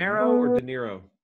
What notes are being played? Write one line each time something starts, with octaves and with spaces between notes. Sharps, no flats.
B3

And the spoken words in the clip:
Niro or De Niro?